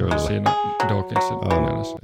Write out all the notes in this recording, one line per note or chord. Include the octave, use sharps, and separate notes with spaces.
G#3
G#4
F#3
F#3
E3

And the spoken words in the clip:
kyllä. siinä Dawkinsin on, mielessä.